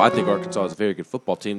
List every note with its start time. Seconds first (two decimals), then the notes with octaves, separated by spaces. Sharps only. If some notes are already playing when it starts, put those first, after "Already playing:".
Already playing: F#3 G#3 C#5
0.13 F#3
0.18 F3